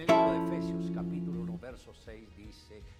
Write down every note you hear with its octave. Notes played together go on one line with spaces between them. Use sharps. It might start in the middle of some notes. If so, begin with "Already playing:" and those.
F3 C#4 E4 A4 E5